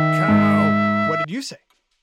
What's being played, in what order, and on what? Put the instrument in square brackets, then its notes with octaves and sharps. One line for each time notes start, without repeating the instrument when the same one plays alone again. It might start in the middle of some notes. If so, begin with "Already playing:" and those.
Already playing: [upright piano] D#3 [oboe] E5
[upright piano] G#2